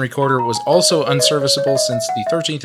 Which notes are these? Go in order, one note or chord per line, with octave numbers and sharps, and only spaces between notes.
B5
A#5
G#5
D#5
C#5
B4
D#5
C#5
C#5
C#5
E5
D#5
E5
F#5
E5